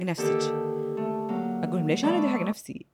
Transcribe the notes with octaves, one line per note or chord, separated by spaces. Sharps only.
D3 D#3 A#3 G4 A4
A3
F#3 A#3
E3 G#3 D4 D5 E5 C#6